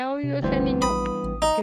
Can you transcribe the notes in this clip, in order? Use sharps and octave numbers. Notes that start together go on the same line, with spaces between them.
C3
F#1 D2 G2 E3 B3 C5
A#1 B5 D#6
A1
D#4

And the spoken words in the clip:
ha oído ese niño que